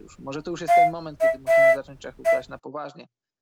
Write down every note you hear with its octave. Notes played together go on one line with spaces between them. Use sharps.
F5
E5
E5
E5